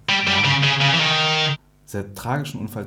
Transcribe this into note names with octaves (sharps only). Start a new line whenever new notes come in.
G3
G3
C#3
C#3
C#3
E3
D#3